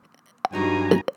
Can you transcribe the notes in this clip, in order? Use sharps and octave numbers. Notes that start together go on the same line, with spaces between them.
G2 F#3 D#4 F#4 G#5 A#5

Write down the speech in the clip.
uh,